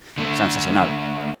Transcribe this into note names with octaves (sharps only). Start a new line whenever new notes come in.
D3 A3